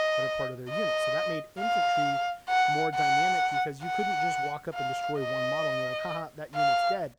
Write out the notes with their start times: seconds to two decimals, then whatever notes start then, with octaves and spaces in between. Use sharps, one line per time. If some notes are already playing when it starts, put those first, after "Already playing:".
Already playing: D#5
0.69 D#5
1.60 F5
2.49 F#5
2.95 F#5
3.84 F#5
4.74 F5
5.19 D#5
6.55 F5